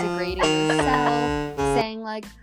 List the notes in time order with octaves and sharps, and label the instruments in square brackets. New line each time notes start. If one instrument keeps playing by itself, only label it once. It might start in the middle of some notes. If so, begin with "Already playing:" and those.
Already playing: [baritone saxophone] F3
D#3
D3
C#3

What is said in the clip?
degrading yourself, saying like,